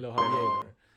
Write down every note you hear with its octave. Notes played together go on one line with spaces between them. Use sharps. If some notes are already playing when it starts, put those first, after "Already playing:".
C6